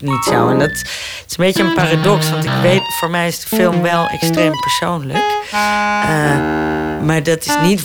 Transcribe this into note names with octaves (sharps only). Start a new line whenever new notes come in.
A#5 C#6 E6
F3 G3 G#3 D4 D#4 G#4
B1 A6
E4
D#3
D#3
C2
A#5
A3
F3
G#5
E3
D#4
B5
G#4
G#3
D#2
D4